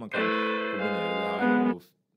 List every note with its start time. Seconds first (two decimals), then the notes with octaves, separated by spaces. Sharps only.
0.14 A3 E4 B4 C5
0.79 G#3 F5
1.39 G#3 B3 F#5